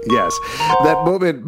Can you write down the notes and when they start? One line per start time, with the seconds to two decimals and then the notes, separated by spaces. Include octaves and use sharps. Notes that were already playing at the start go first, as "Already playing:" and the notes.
Already playing: A#4
0.10 C#6
0.60 A#5
0.69 C5 F#5 C6